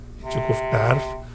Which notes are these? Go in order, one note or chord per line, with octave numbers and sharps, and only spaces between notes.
C3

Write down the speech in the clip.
اینجا گفت برف